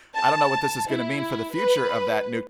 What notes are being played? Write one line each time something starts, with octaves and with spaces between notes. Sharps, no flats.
A5
E4
B4